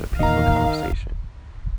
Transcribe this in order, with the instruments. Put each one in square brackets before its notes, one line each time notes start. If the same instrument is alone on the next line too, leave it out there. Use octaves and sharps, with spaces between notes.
[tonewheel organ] E2 A#2 [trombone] D#3 [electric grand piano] D#5 A#5 [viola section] F5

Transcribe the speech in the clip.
a peaceful conversation.